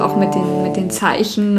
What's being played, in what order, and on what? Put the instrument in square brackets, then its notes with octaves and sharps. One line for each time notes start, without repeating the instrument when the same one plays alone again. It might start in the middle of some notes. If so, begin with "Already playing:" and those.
Already playing: [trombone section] D3 [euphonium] G3
[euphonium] A2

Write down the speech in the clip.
auch mit den, mit den Zeichen